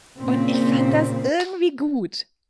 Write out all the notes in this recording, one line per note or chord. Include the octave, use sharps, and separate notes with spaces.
A#2 C#3 C4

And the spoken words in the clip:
und ich fand das irgendwie gut.